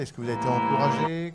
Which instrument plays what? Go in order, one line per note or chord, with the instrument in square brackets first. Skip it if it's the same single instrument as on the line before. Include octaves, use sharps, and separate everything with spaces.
[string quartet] A2 E3 G3 A#3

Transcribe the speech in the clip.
Est-ce que vous avez été encouragé?